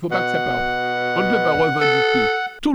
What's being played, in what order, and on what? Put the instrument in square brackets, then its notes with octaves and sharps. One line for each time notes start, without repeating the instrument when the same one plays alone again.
[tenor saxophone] B2 [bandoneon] F#5
[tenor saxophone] A4